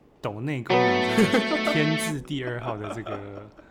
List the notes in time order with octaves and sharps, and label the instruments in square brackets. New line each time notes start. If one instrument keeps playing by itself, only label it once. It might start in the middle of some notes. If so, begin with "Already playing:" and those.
[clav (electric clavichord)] F#3 B3 [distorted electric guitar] A3